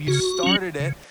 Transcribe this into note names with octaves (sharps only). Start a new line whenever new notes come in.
C#3 F#4
F#3 C#4
C#3